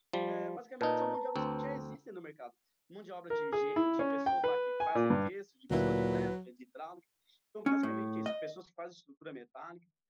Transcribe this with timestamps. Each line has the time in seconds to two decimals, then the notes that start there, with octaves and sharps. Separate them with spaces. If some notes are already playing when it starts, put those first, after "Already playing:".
0.13 F3 G3
0.81 A#2 D#4 B4 A5 A#5
1.36 D2 C4
3.30 A#4
3.53 G#4
3.76 E4
3.99 C#4
4.26 G5
4.44 B4
4.80 G#5
4.95 A#2
5.10 G2
5.71 D2 A#2 F#3 E4 B4
7.66 C#4
7.83 A2
8.26 D#5